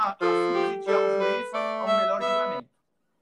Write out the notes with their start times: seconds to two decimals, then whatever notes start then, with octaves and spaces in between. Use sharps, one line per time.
0.22 F3 A4
0.55 G4
0.87 G3 A4
1.20 B4
1.54 A3 D5
1.87 E5
2.20 B3 E5